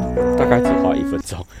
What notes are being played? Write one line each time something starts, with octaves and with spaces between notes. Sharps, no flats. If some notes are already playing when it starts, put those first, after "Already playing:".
Already playing: B1
B3
B3
C#4 E5